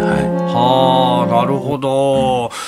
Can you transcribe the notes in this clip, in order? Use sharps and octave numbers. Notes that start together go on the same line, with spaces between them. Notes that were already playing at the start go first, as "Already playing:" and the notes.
Already playing: F3 G#3
C#4
F3
G3
B2